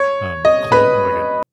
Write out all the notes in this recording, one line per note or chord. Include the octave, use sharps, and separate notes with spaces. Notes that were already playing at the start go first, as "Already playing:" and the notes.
Already playing: C#5
D#5
B4 B5